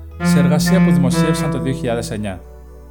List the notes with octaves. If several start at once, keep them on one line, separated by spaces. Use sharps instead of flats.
F3
F3
E3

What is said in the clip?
σε εργασία που δημοσίευσαν το 2009.